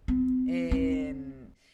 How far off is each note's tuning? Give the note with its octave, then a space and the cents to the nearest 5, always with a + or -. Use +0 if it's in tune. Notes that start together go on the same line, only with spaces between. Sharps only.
C4 -40
C4 +35